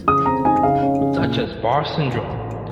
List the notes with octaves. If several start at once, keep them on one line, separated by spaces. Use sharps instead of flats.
C#3 D#6
C4 A#5
D#4 G#5
C#3 F5
C#4
C#3
A#2